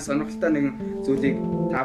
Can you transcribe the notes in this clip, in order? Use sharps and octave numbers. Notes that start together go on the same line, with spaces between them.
A3
G3
A3
F3
F3
E3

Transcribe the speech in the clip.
сонирхолтой нэгэн зүйлийг та